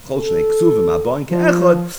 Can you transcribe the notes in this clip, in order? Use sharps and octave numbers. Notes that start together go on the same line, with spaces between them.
A4
F3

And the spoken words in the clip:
Chol shnei ksuvim abayin ke'echad